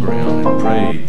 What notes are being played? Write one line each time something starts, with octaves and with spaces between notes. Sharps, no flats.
A#2 A#4
D#4 A#4
C4 C5
A3 G5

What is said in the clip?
the ground and prayed